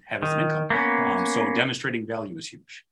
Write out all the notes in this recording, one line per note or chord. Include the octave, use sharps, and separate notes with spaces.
D#3
A#3 B3 C#4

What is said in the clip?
have as an income. Um, so demonstrating value is huge.